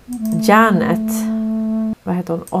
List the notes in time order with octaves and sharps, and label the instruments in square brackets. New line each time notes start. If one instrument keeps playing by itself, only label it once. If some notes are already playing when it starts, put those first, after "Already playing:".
[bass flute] B3
A3